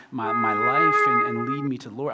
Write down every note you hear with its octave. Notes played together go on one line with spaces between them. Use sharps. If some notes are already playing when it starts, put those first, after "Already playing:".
G#4